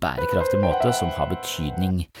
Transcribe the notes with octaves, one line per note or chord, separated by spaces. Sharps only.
B4
C5
G5
F#5
E5
F#5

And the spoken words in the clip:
bærekraftig måte som har betydning